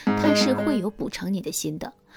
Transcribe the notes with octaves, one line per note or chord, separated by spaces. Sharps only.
G#2
G#3 D#4
G#2
G#3